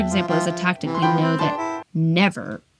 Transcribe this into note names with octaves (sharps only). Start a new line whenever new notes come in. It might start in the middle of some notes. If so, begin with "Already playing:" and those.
Already playing: E5 G5 A5
F3
F3 E5 G5
F3
C3 E3
C6
D3 F3 G5 B5
B3
C4
F3 B3 D4 A5 C6
E4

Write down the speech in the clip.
example, is a tactic we know that never